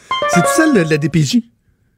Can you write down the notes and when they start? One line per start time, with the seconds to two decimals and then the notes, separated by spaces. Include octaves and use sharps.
0.11 C6
0.22 D5
0.33 F5
0.44 C#5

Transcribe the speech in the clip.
C'est-tu celle de la DPJ?